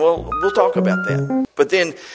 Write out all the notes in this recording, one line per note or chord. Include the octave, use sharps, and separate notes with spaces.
A#1
D#6
F#6
B4
F#3
F6
C#3
C4